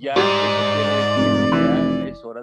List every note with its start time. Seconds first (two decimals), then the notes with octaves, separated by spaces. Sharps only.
0.16 G#2 G3 D5
1.16 F1
1.52 E3 E4